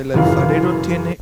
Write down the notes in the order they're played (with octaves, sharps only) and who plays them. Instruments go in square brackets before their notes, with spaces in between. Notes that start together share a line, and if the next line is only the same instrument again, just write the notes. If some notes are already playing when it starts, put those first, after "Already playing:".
[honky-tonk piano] F#2 C#3 E3 F5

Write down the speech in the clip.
el alfarero tiene